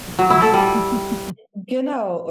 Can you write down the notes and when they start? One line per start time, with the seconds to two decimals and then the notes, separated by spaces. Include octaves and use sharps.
0.19 F#3
0.30 E4
0.42 A4
0.54 G3